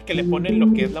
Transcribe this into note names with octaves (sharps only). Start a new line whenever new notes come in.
F3
A3
G3